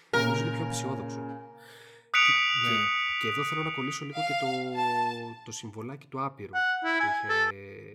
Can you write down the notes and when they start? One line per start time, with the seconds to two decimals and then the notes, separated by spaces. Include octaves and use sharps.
0.13 A#2 C#3 A#4
2.14 D#6 F#6 B6 C#7 D7 F7
4.17 F5
4.75 A5
6.55 F#5
6.85 E4
7.01 G#5
7.29 A4